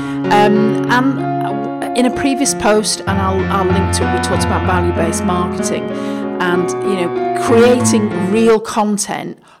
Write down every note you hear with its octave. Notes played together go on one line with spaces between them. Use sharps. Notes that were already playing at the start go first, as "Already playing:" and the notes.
Already playing: C#3
F#3
C#3
C#3
F4
C#4
F4
F4
F3
F3
F2
F3
F2
B3
F2
F2
G#3
B2
G#3
C#4
B2
B2
B2
F4
A2
A2
F3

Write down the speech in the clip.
Um, and in a previous post, and I'll, I'll link to it, we talked about value based marketing and you know creating real content